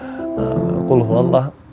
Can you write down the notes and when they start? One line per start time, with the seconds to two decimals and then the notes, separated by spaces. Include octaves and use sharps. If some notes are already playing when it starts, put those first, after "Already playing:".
0.01 C4
0.19 E4
0.37 A3
0.56 F3
0.74 C4
0.93 E4
1.11 F3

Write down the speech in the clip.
uh, Kulhu Allah